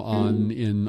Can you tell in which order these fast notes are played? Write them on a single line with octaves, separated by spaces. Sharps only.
A3 F4 A#3 F#4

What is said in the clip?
on in